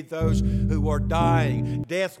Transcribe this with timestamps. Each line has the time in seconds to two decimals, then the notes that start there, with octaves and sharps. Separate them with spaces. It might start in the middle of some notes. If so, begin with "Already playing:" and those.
0.21 B1 A2 G3
1.20 B2 A3 D4